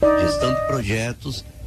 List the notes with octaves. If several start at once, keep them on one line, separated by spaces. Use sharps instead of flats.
D#4 D5
D#5